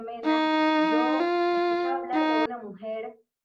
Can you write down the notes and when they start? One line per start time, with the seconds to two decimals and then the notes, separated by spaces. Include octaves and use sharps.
0.25 D#4
1.20 F4
2.15 D#4